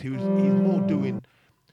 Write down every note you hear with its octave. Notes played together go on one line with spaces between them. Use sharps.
F3 G3
A2